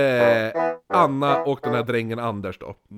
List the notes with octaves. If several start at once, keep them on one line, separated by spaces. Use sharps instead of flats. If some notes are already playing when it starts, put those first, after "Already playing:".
G2
E3 B3
G2
E3 B3
D3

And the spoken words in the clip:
eh, Anna och den här drängen Anders då.